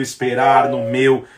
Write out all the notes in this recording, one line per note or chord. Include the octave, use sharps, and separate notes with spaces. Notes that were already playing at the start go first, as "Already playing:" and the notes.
F#5
B4
F5
G#4
C#5